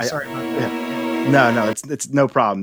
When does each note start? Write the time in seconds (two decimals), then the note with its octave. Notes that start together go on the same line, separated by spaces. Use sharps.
0.22 B2 A#3 E4 A#4 C#5